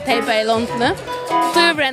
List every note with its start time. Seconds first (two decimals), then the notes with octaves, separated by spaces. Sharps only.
0.10 G#3 C4 C#4 G#4 A4
0.26 C5
0.69 C#3
1.07 B4
1.30 F#3 E4 F4 G#4 F#5
1.53 G3 F4 G4